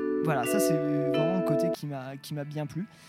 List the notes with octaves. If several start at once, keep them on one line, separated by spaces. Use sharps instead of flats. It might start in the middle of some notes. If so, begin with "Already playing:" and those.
Already playing: B3 D4 F#4 A4
D4 F#4 B4 E5
B3 E4 A4 E5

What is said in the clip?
voilà, ça c'est vraiment le côté qui m'a bien plu.